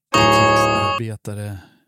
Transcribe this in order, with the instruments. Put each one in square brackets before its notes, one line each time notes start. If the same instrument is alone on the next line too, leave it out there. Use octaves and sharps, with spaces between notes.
[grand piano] D1 [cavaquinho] D#4 G#4 [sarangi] C#5 [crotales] C#6 D#6 G7